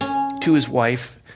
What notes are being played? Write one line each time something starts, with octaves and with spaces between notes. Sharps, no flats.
C#4